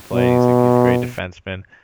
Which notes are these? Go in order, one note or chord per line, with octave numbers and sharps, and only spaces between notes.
B2